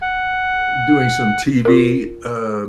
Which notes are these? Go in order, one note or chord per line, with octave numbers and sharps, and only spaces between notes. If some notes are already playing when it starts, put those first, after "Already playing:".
F#5
F4 A#4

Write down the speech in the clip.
doing some TV,